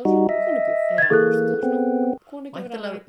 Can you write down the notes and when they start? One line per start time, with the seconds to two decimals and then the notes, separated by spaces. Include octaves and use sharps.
0.05 G3 D#4 F#4
0.29 D#5 E5
0.98 G#6 A6
1.10 E3 A#3 G#4 A4 F#6
1.63 B3 C4